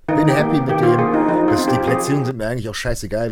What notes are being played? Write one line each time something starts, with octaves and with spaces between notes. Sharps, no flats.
D#3 D#4
G4
A#3
D#3 G4
F4
A#3 G#4
D#4
F3 D#4
F4
C4
G4
F3 G#4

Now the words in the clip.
Bin happy mit dem. Das, die Platzierungen sind mir eigentlich auch scheißegal.